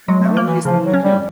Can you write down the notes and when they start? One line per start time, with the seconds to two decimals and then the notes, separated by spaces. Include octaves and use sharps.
0.08 F#3 G#3
0.19 G#3
0.26 A3
0.37 A#3
0.46 E3
0.65 C#3 F3
0.85 F#3
0.93 C#4
1.03 G3